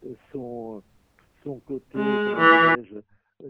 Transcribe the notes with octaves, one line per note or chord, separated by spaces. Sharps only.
G#3
E3